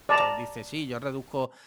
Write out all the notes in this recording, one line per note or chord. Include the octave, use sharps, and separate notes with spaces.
D5 A5 A#5